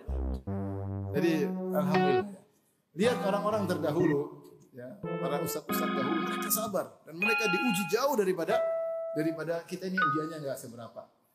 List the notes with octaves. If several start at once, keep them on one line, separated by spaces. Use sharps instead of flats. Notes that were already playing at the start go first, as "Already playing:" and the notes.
C2
G2
F#3
F#4
F3 C4 D5
G#2 D3
D3 D#3 A#5
E3 F3 A4
F#3 G#3 C4 F4 F#5 D#6 G#6
G#5 F6 D#7
E5
D#6 F#6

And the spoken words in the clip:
Jadi alhamdulillah ya. Lihat orang-orang terdahulu ya, para ustadz-ustadz dahulu mereka sabar dan mereka diuji jauh daripada daripada kita ini ujiannya enggak seberapa.